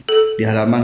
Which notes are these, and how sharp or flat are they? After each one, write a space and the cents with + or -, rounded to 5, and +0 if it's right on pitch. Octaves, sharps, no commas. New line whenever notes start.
A4 -10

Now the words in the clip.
di halaman